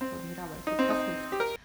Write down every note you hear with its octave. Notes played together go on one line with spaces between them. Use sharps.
C4
D#4
C4
D#4
G4
A#4